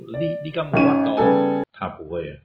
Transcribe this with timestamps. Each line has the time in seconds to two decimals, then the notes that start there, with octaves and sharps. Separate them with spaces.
0.14 D5
0.74 G#1 C#4 D#7
1.17 C#3 G3 B3 A4 G#5